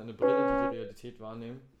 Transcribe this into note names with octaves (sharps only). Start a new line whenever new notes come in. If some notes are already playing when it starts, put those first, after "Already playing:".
C#4 B4